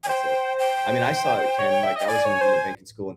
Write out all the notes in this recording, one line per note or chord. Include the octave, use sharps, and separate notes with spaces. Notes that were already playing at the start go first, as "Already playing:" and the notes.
G#5
C5 G5
G5
C#5
C#5
E5
D#5 G5
D5 G#5
C#5
C5